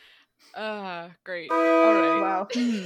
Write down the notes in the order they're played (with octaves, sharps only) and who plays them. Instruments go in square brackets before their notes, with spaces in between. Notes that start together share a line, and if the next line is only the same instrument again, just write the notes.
[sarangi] E4 [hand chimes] B4 B5 G6 [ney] E5 [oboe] D#6